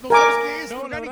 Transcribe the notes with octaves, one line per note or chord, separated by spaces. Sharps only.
A#4 G#5 D6